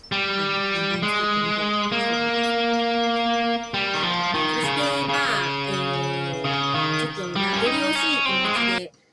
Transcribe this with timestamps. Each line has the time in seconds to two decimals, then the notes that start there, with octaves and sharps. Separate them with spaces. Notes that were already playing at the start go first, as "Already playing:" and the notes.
0.12 G3
1.03 G#3
1.92 A#3
3.74 G3
3.94 D#3
4.03 F3
4.34 D#3
4.64 C#3
5.09 C#3
6.45 C#3
6.75 D#3
7.36 G3
7.53 C#4
7.65 D#4
7.95 C#4
8.26 C4
8.44 G#3
8.55 A#3